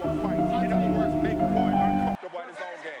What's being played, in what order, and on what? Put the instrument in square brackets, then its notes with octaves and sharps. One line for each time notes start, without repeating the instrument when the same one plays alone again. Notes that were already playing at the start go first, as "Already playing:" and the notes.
[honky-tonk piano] D#2 E5
F#3
D#3 F5
F#3
F#3 E5
D#2
D#2
D#2
G1 F5
D3 F#5
D3 G5